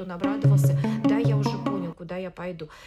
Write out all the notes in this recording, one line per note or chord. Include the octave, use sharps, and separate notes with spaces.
C#4
C#3
C#3
A3
C#4
C#3
A#3
C#4